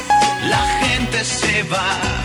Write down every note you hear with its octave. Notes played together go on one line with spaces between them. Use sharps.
G#5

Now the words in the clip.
la gente se va